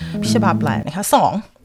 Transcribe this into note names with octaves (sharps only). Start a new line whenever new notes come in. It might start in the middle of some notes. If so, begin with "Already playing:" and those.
Already playing: E2 E3
G#3
A2 A3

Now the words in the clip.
พิชบาแปลนะคะสอง